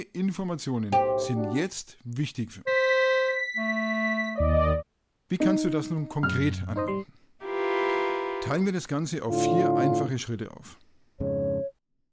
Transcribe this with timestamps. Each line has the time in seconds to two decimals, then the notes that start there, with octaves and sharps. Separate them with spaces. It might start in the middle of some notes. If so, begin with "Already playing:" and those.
0.92 B1 A2 G4 C5
1.35 D4 F#4
2.67 C5 B6
3.57 A3
4.35 D#2 D5 D#5
5.40 D#4
6.23 F#2 F6
6.76 D#4 C5 D#5
6.88 G3 C6
7.44 E4 F4 G4 A#4 B4
9.30 A2 D3 F4
11.20 F2 G#2 C#3 C#5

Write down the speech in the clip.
Informationen sind jetzt wichtig für mich. Wie kannst du das nun konkret anwenden? Teilen wir das Ganze auf vier einfache Schritte auf.